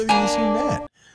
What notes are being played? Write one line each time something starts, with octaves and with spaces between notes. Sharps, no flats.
A#3 D4 G#5 A#5